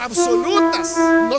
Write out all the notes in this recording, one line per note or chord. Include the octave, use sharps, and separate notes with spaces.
F4
E4
E4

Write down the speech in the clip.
absolutas, no